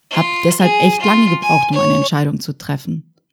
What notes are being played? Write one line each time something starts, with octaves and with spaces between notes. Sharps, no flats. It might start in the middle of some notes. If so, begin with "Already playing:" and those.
F4
G#4
F4
G#5
C#5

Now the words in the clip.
Hab deshalb echt lange gebraucht, um eine Entscheidung zu treffen.